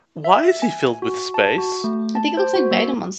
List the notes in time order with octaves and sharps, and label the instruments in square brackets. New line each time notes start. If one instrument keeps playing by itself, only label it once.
[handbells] E5
G#5
F#4
A5
F#4
A3
A5
C5
F#4
A#3